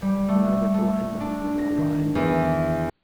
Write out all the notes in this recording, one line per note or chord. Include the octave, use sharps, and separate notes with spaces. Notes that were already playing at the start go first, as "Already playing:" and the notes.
G3
A3
A3
D4
A#6
D#3
E2